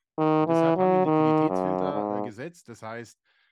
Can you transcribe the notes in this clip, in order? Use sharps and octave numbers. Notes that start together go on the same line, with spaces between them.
D#3
E3
F#3
D#3
F#2
G#2